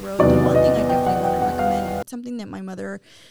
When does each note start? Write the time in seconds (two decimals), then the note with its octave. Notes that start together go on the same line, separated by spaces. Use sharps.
0.19 E2 C3 D#3 F#3 D5
0.46 D5
0.55 D#5
0.89 G5
1.07 F#5
1.23 G5
1.42 F#5
1.59 F5